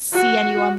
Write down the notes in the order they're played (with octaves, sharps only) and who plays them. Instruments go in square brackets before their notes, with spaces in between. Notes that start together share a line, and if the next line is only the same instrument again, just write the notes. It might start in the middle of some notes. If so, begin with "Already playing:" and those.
[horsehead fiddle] F#4